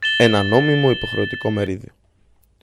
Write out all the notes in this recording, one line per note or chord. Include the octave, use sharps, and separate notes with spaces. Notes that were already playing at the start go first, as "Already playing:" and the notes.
A6 E7 G7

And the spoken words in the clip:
Ένα νόμιμο υποχρεωτικό μερίδιο.